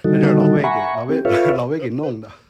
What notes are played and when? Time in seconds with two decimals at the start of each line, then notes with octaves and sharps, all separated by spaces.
0.04 D3 D#3 G3 D#4 F#4 A4
0.64 E5 F#5 G#5 A#5 B5 C#6
1.09 C4 G4
1.25 F4 A4 B4 C#5 E5 F5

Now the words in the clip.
那这是老魏给老魏 老魏给弄的，